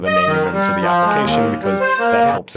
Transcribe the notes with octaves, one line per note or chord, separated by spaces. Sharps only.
D#5
D#3
G3
F3
G#3
D#2
G3
C5
A#3
C#3